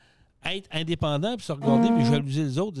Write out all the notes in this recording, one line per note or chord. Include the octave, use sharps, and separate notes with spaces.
A#3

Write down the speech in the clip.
être indépendant puis se regarder puis jalouser les autres.